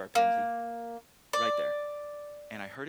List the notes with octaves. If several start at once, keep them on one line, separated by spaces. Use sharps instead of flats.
A#3
D5